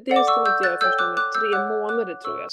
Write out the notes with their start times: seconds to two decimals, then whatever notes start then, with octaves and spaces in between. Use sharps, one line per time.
0.10 A4 D5 F#5
0.16 D6
0.27 C#6 E6
0.46 E6 G6
0.63 F#6 A6
0.81 A4 C#5 G5 E6 G6
0.99 D6 F#6
1.17 D6 F#6
1.35 E6 G6
1.52 C#5 F#5 D6 F#6
1.89 D6 F#6
2.24 A4 C#5 E5 C#6 E6